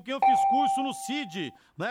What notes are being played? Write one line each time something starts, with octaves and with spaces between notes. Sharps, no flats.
G5